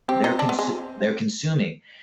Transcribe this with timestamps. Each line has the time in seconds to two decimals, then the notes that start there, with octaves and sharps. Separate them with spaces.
0.08 C4 G4
0.24 D#4
0.39 D4
0.49 B3
0.59 G#3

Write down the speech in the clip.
they're, consu- they're consuming,